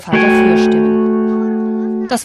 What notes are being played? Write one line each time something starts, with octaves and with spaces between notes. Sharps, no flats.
A3 F#4 C#5 G5 G#5